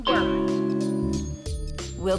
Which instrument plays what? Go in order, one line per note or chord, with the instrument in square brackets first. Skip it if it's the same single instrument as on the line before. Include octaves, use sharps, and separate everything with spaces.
[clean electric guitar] C#2 E4 F#4 C#5 C6